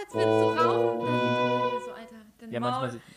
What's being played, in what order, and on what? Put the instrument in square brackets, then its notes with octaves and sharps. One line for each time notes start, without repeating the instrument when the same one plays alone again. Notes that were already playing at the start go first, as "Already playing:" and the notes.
[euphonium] A2 [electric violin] B4
[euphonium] A#2
[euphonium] B2 [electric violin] B4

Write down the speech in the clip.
als würdest du rauchen. Da mhm. Denke ich mir so, Alter, dein Ja, Maul